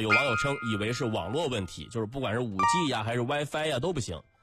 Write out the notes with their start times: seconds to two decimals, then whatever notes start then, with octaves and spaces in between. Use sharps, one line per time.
0.10 D#6 F6 C7 D7 D#7
2.59 A#5 D6